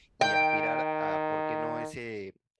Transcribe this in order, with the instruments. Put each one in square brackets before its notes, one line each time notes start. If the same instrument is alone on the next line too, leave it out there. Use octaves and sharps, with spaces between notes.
[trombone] D#3 [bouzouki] G5